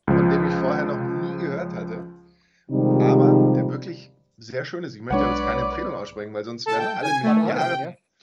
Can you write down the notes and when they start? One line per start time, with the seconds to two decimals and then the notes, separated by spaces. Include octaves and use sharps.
0.07 C#2 F3
2.71 C3 D#3 F3 G3 G#3 D#4
5.10 B1 G#3 D4 B4 C#5 D5 F#5
6.66 A4
6.78 G5
7.02 G#5
7.23 A3
7.41 D#3
7.57 G5